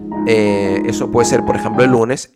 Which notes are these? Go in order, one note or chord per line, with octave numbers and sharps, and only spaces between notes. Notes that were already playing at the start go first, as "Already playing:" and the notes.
Already playing: G#2 F3 G#3 D#4
G#2 F3 G#3 D#4 A#5
A#5
G#2 F3 G#3 D#4
G#2 F3 G#3 D#4 G#5
G#5
C#3 G3 C#4 G5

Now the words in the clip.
eh, eso puede ser, por ejemplo, el lunes.